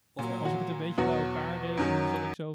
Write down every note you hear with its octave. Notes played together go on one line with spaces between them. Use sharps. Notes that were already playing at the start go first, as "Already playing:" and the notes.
A#2 F#3
F#4
E2 B2 F#3 F#4
F#2 D#3 F#3